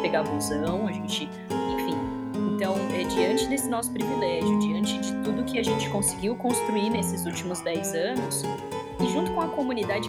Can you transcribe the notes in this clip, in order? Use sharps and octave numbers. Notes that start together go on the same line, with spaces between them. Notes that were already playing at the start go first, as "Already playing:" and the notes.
Already playing: G#3 C#4 A4 B4
G#2
F#3
A3
C4 G#4 A#4
A2
G#3
C#5
C4 C5
B4
A#4
B2 G4 A4
B2
D#3 G#4 A#4
G#3
C4
D#2
C#3 A4 B4
F#3
A3 G#4 A#4
F2
E3
G3
C#3 G#4 A#4
G#4 A#4
C#3
A4 B4
F#3 A4 B4
B3
A#2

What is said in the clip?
pegar busão, a gente, enfim. Então, é, diante desse nosso privilégio, diante de tudo que a gente conseguiu construir nesses últimos 10 anos, e junto com a comunidade